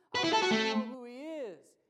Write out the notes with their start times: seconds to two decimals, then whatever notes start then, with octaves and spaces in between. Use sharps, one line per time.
0.15 B4
0.24 E4
0.33 A4
0.42 F#4
0.51 A3